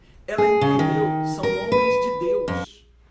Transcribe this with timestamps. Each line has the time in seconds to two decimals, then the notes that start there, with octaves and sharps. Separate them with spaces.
0.38 G#4
0.61 C#3
0.79 D#3
1.43 A#4
1.72 B4
2.48 F2